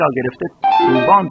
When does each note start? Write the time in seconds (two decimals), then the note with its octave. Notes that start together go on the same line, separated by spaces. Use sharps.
0.64 G5
0.72 A5
0.80 F4
0.87 G4
0.95 D#5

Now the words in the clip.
را گرفته کوبان